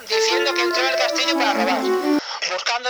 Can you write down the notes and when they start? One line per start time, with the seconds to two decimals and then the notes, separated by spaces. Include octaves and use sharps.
0.11 A4
0.30 F4
0.60 F4
0.72 E5
0.98 D5
1.12 E4
1.34 C#4
1.55 A3
1.67 C4
1.81 F#4
2.02 D4